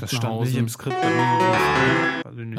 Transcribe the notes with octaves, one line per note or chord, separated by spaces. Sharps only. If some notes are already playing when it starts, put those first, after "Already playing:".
F#4
E3
A#5
F#3
D2
C3
E3
G#6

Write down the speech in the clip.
Das stand nicht im Skript, da bin ich jetzt überfragt. Weiß ich nicht.